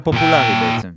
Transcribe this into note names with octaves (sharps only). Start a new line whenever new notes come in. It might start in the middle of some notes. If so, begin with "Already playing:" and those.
A#2 G5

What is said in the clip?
פופולרי בעצם.